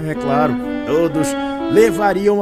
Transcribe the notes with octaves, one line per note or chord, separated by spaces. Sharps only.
B3
D4
C#4
E4